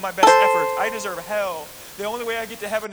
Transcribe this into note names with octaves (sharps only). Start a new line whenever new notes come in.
A4 C5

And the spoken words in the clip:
my best efforts. I deserve hell. The only way I get to heaven